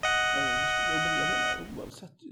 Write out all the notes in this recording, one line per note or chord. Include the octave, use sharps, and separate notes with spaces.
D#5 F#5